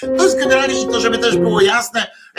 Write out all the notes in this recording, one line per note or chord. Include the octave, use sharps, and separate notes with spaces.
C4
C4
F#4
C4
A#4
A#4
F3